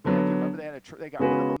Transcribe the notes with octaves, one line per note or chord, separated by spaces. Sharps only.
D3 F#3 B3
C#3 G#3 B3 F#4 B4